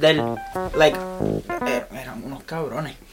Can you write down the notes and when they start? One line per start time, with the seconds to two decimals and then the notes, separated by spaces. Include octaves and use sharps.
0.18 A#2
0.37 G5
0.55 F#3
0.74 C5
0.93 F#3
1.20 G#1
1.50 F4
1.61 B3